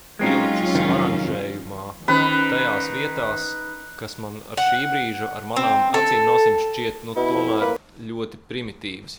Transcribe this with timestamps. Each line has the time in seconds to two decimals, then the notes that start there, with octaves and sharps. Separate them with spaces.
0.19 F#3 G#3 C4 C#4 D#4 F4
0.75 F1 D#3
2.08 D#3 C#4 B4 C5 B5
4.57 F#5
5.56 C4
5.94 A4
7.16 B2 E4
7.33 F2
7.49 A2
7.61 A#3 B4